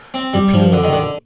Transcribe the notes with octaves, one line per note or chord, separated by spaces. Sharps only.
C4
G3
F3
D3
D#3
D3